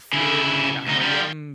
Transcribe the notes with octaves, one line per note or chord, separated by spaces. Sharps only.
C#3 E4
D2 D#4
G3 F4